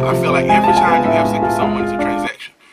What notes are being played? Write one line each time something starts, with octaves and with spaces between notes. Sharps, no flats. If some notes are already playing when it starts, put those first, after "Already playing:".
Already playing: C3 F3 A3 C4
F3
C4
G#3 G#5
F4 A5
G#5
B3 G#5
A2 E5
G#3
F4
G#3 F5
F4
D4